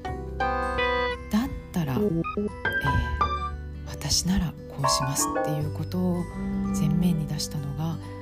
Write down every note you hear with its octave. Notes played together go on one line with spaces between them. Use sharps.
F#4
B3 C5 G5
B4
G#3
E3
D#6
G#3
G6
B5
D6
D5 E5 G#5 A#5 C6 C#6
C#4 A5
D4 E4 A4 C#6 D6
D#4 A#4 C5 D#5 G5
C2 G3